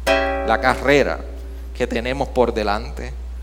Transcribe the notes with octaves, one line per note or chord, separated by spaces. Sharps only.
C#4 E4 G4 D#5 E5 G#5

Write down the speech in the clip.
la carrera que tenemos por delante,